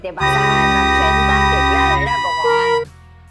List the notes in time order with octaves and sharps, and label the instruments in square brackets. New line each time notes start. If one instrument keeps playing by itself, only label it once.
[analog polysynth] C#2 B5 A#6 [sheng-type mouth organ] G4 D#6
[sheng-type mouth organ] B5
[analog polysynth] A#4